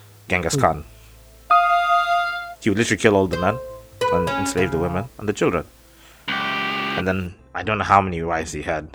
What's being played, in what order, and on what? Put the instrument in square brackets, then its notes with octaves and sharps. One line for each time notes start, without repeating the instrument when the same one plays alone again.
[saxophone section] F5 [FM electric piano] D#6
[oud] C5
B4
C#4
C#3
[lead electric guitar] C#2 G4